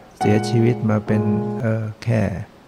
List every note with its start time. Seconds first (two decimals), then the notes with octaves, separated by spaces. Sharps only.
0.21 A#2 G#3 F#5
1.07 A#2 G#3